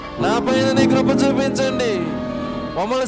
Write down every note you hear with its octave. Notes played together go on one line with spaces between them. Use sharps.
C#2 C#3 F3
A#1 A2 F3
E1 E2 C3 E3 A3
E2 B2 G#3 C#4